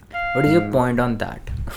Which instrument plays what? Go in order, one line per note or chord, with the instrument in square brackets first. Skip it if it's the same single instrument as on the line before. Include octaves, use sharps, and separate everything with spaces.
[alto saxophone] F5
[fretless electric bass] G#2